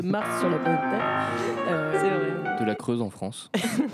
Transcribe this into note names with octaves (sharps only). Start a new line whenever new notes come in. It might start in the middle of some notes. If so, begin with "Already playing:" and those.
A#1
C4
G5
C3
G#1
A#2
C#5
F6
G4
F#5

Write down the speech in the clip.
Mars sur la planète Terre. Euh, C'est vrai. De la Creuse en France.